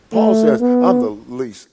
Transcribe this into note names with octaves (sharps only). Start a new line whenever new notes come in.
A3
B3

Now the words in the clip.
Paul says, I'm the least.